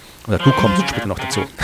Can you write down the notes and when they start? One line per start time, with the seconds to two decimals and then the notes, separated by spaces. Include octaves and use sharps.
0.40 F3 C5
0.53 D#3
0.66 F3
0.80 C#3
0.93 A#2
1.19 C3
1.32 C#3